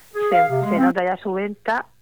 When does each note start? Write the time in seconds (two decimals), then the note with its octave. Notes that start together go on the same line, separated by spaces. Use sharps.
0.14 G#4
0.33 F5
0.49 C3
0.62 G#3
0.77 C4